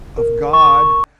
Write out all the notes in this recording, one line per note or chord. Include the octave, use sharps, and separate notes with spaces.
A#4
C#6